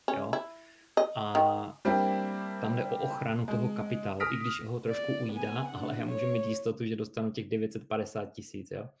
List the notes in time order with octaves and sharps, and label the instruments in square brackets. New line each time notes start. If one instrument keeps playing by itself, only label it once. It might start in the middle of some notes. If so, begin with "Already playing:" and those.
[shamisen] C#4
E4
D#5
D#3
[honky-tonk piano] G3 A#3 C4 D4 E4
G#3
D#6 F6 A#6 B6 D7
[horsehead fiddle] D5
B3 G#5
D4 F#5
C#5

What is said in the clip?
Jo? A tam jde o ochranu toho kapitálu, i když ho trošku ujídá, ale já můžu mít jistotu, že dostanu těch 950 tisíc.